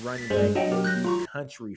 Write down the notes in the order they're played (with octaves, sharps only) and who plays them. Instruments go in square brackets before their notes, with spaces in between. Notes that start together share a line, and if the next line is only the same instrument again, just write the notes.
[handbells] A6 B6
[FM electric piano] G2 G#3 [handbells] C5
[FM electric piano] F#3 [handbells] D4 D#5 G5
[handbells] G4 A#4
F#6 G6 A#6
F4 A#5 C#6